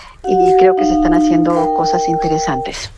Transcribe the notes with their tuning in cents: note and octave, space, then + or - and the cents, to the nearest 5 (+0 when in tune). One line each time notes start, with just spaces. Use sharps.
F#4 +45 F#5 -20
D#4 -25 F5 -10
A#4 +0 G5 +0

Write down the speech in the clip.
y creo que se están haciendo cosas interesantes.